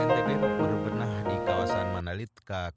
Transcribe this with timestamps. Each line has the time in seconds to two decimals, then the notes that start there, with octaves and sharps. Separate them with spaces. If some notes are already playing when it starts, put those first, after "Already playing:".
Already playing: D#3 A#4 D#5
0.09 C5 F5
0.26 G#3
0.42 G#4 C5
0.59 D#3 A#4 D#5
0.92 G#3
1.25 A#2 A#4 D#5
1.47 C5 F5
1.58 A#3
1.69 A#4 D#5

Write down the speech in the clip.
NTB berbenah di kawasan Mandalika,